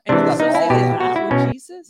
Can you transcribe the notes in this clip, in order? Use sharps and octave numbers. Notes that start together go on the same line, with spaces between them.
C3 E3 D4
D#4
E4
B2 G4
F#4
E4
B2 C#4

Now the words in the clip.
And I you associated that that, was- with Jesus?